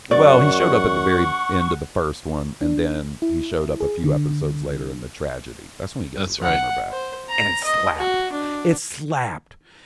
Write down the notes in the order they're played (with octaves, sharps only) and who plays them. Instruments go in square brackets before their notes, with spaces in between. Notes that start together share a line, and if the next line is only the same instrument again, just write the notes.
[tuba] F#2 [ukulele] D5 [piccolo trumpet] F#5 [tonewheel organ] C#6
[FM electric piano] D4
E4
G#4
D3
[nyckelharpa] F#5
C5
A#5
D#5
F#4
D4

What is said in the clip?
Well, he showed up at the very end of the first one, and then he showed up a few episodes later in the tragedy. That's when he gets That's his right. armor back, and it slapped. It slapped.